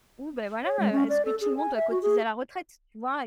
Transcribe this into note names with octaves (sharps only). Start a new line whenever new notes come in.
C#5
G#3
C#4
D5
A4
G#4
G#5
E5
F#4
G#4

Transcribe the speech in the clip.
où, ben voilà, est-ce que tout le monde doit cotiser à la retraite, tu vois,